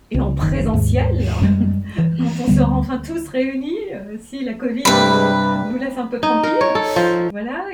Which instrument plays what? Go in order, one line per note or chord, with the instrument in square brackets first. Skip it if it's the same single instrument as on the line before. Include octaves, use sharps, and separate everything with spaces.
[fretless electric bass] C#2
F#1 D#3
D#2 G#2
F#2 G3 G#3
E3
D2 D3 G3 B3
[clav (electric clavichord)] G2 C3 G3 [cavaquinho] B4 B5
[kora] D#4
A#4
C#5
A4
F3